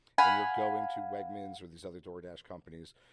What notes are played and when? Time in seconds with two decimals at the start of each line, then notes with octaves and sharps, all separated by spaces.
0.18 F5 F#5 G#5 B5